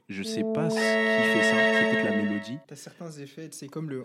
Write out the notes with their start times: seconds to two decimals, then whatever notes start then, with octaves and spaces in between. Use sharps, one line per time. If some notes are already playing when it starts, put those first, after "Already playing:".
0.25 A3
0.76 C#5 E5 A#5